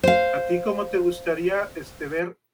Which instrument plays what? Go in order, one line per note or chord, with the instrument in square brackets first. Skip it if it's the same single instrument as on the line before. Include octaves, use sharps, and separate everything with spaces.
[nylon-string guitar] C5 F5